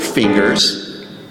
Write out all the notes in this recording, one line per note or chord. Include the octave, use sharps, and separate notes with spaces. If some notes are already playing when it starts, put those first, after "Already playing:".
F3 G#3 B3 D4 G#4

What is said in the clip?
fingers,